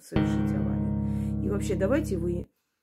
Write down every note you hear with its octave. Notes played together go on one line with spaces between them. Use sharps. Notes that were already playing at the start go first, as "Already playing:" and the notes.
C#2 G#2 D#3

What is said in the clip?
совершить аварию. И вообще, давайте вы